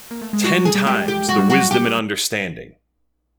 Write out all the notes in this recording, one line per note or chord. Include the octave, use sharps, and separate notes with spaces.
A#3
A3
G#3
G3 F#4
G#4
G3
G#3 G4
G4
G#3 F#4
G3
F#3 F#4
G3
G4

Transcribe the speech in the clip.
10 times the wisdom and understanding